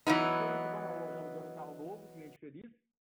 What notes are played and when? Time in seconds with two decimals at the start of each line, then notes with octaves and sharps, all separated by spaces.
0.07 E3 F#3 B3 D#4